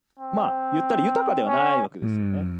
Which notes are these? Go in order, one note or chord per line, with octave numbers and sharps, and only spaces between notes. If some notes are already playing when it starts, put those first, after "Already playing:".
C4
C#4